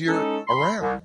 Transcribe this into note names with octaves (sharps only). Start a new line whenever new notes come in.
G#3 C#4 D#4 A4
B5 C6
C2